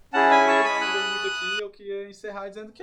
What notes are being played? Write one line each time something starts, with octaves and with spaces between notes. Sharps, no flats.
C#4 E4 G#4 F#5 A5
G#5 B5
A5 C#6
B5 D#6
D#6 F#6